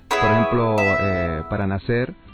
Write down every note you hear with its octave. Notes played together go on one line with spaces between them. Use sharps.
B3 E4 G#4 C#5
E5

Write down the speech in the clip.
Por ejemplo, eh, para nacer